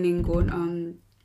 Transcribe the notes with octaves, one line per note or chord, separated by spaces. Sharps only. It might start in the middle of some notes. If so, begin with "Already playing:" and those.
A2
E3
F3
G2
D3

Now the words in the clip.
niin kuin, um,